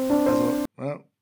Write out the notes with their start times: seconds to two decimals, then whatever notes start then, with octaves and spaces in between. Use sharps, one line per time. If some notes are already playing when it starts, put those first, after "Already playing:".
Already playing: C4
0.10 D4
0.26 C5